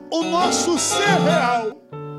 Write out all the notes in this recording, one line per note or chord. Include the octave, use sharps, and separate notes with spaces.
F#3 F#4
G2 B2 A3 A#3 C4 C#4
G2 E4 A#5
C4 D#4 F4 F#4 G#4 A#4
D3 E3 F3 G3 D4 G4
B3 A#4 B4 D#5 F5 F#5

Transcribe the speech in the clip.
o nosso ser real